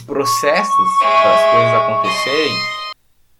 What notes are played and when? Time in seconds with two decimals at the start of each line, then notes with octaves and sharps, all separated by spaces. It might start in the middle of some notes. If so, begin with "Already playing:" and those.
0.23 C#6
1.00 G#3 E5
2.04 D#5 C6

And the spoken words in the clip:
processos para as coisas acontecerem,